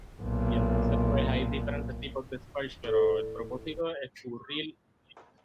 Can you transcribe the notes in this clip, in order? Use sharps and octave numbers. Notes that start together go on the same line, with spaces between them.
B1 A#2
A2 D5